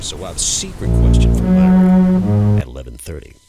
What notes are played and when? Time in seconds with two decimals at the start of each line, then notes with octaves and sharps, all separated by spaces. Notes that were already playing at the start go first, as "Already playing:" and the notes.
0.83 A#1
1.44 F#3
2.22 G#2